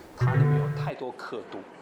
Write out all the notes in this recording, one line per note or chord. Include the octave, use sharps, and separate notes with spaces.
B2
E3
D3